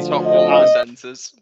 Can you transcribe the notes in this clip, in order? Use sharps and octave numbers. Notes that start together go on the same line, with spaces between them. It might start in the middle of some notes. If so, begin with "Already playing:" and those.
Already playing: D2 D3 F3
D#5